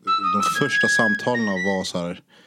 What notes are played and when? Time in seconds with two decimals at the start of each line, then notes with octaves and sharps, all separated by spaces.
0.07 E6
0.23 D#6
0.39 E6
0.55 G#6
0.71 G#6
1.34 A#6
1.56 B6